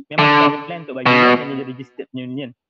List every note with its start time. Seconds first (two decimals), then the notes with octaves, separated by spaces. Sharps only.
0.19 D3
1.06 B2